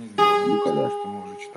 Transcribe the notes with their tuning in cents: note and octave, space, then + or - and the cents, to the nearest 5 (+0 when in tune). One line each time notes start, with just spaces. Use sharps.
G#4 -25